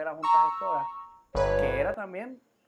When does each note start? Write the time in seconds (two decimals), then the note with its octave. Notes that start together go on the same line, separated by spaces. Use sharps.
0.23 A#5 C#6 E6
1.35 G1 B4 C#5